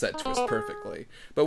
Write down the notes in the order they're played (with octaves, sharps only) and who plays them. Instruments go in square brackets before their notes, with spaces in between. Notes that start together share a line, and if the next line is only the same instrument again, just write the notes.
[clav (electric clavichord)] D#4
C4
B3
G#4